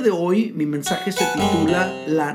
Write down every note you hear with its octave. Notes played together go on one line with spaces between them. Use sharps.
F#4
B4 F#5 G#5 A5
F#2 G3 G#3
C3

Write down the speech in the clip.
de hoy mi mensaje se titula La